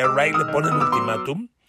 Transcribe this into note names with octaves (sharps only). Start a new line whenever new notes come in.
G#3 D6 E6
D#3
D#6 F6
D#3
E6
B3 D#6
D6 E6
F#3 C6 D6